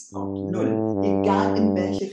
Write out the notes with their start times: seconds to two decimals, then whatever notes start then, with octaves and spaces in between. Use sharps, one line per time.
0.13 G2
0.53 A2
0.94 G2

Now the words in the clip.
es brauchte. Null. Egal in welche